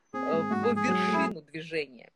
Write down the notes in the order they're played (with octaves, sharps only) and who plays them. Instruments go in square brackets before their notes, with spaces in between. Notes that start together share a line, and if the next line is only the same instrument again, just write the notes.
[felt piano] C4 [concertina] G#4
[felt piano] G#2
[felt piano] G#2 [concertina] F#4
[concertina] G#4
[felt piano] G#2
[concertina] G#4
[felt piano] F#3
A3
[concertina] E4